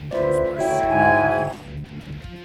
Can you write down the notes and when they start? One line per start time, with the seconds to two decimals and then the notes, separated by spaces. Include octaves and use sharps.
0.11 A1 F4 B4 C5 D5 E5
0.59 A1 E4 F#4 C#5 G5
0.88 G#2 G#5